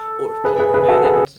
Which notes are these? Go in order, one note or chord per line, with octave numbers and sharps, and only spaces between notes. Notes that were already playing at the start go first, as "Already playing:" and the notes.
Already playing: A4
G#4 B4
G#4 B4
G#4 B4
F#4 A4
G#4 B4